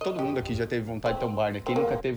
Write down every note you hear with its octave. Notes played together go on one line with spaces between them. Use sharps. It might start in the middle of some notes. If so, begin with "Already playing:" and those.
D#5
G4
C4
C4
A#3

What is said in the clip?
todo mundo aqui já teve vontade de ter um bar, né? Quem nunca teve